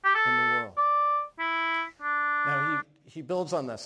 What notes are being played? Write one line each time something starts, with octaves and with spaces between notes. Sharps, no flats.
G4
A4
D5
E4
D4